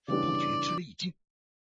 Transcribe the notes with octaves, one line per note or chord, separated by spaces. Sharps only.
C#3 E3 G3 B3 D4 D5